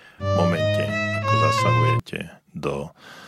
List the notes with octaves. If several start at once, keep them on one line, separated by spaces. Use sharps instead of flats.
G2 D5
G#2 D#5
E5
A2 C#5
A#2 C5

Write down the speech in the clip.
V momente, ako zasahujete do